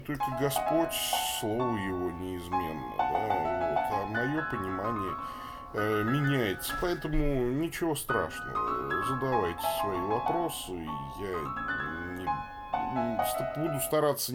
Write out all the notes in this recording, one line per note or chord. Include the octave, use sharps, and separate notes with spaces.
G#5 C6
E5 G#5
D#5 F#5
E5 G#5
F#5 A5
A5 C#6
G#5 C6
F#5 A5
F#5 A5
F#5 A5
E5
E5 G#5
F#5 A5
G#5 C6
F#6 A6
E6 G#6
C#6 E6
C#6 E6
C6 D#6
C6 D#6
C#6 E6
C#6 E6
D#6 F#6
D#6 F#6
E6 G#6
F#6 A6
E6 G#6
D#6 F#6
C6 D#6
C#6 E6
E6 G#6
C#6 E6
G#5 C6
A5
E5 G#5
G#5 C6
A5 C#6
G#5 C6
F#5 A5
A5 C#6
C6 D#6
C#6 E6
E6 G#6
F#6 A6
E6 G#6
G#5 C6
F#5 A5
E5 G#5
D#5 F#5
E5
E5
E5